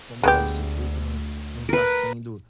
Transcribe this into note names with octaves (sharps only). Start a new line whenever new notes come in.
D2 G#3 B3 G4
A#4 B4